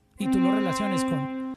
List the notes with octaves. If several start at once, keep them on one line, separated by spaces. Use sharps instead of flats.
C4